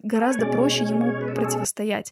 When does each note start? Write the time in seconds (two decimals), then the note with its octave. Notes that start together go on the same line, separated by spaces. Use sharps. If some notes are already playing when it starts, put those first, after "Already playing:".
0.16 A4
0.24 B4
0.31 C#5
0.39 B2 G#3 C#4 D5
0.59 C#5
0.80 C#5
1.01 C#5
1.21 B4
1.28 A4
1.37 G#4
1.44 A4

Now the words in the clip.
гораздо проще ему противостоять.